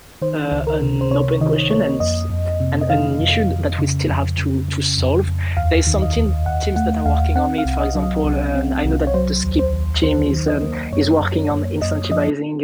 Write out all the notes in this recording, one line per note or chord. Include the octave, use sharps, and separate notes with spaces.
D#3 C5
C#2
A#4
C3
C5
C3 C#5
D#3 D#5
A#3 C#5
F2 D#5
F2
C3
D#5
D#3 F5
F2
F2
C#3
F2
C#3
C#3
F2
F2
D#2 F5
D#3
D#5
D#2
D#2 F#5
A3 F#5
D#2 F5
C4 F#5
F5
C2
D#5
F#3
D#5
C2
C4
C2
C#5
F#3 C5
D#2
C5
D#2
D#3 C5
D#3
D#5
A#3
F#2 C#5
F#2
F#2
F#2 D#5
F3 D#5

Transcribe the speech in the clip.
uh, an open question and, and an issue that we still have to, to solve. There is some team, teams that are working on it. For example, um, I know that the Skip team is um, is working on incentivizing